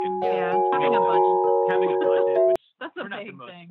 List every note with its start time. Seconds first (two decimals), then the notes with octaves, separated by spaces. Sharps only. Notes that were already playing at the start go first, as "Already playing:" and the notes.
Already playing: F#4 G#5
0.22 A#4 C#5 F#5
0.52 F#4 G#5
0.73 B5
0.83 A#4 C#5
0.94 A#5
1.13 F#4 G#5
1.44 A#4 C#5
1.75 F#4
2.04 A#4 C#5
2.35 F#4 E5